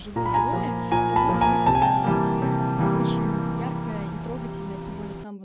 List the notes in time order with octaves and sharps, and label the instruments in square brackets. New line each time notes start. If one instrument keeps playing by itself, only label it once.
[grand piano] A#2 A#5
B5
G#5 A#5
F3 A#3
A#2 G#5 A#5
A5 B5
F3 A#3
G#5 A#5
C3 A5
G#5
G5 A5
E3 G3 A#3
C3
E3 G3 A#3